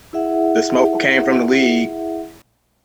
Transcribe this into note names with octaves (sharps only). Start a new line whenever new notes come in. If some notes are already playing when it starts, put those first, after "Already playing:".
E4 G#4 E5 F#5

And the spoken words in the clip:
the smoke came from the league.